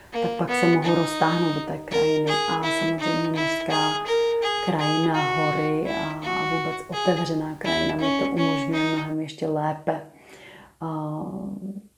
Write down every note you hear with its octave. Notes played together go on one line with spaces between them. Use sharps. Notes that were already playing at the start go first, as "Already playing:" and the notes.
A#3
B3
D#4
A#4
G#4
E4
D#4
E4
G#4
A#4
G#4
G#4
F#4
E4
F#4
G#4
E4
C#4
C#4
D#4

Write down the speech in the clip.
tak pak se mohu roztáhnout do té krajiny. A samozřejmě mořská krajina, hory a vůbec otevřená krajina mi to umožňuje mnohem ještě lépe